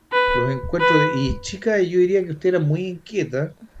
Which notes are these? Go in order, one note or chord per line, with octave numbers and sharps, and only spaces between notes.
B4
B4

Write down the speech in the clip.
los encuentros, de- y chicas, yo diría que usted era muy inquieta,